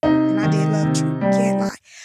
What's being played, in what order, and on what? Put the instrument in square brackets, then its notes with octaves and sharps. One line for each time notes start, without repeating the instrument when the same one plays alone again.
[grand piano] C3 D#4
D#3
C3
G3